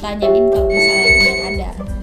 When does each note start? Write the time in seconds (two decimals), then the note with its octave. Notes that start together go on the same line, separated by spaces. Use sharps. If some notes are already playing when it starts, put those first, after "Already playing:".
0.22 G4 C#5 E5
0.73 C#7